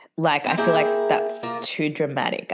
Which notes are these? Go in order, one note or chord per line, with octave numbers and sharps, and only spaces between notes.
B3 C4
A#3 E4 G#4 G5
A#3 F4 A#4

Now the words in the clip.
Like, I feel like that's too dramatic.